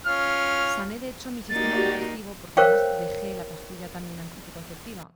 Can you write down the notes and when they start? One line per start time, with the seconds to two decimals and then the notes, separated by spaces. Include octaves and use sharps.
0.06 C#4 F4 F6
1.50 A#3 D#4 F#4 G4 D5 A6
2.57 A#4 C5 C#5 F5 G5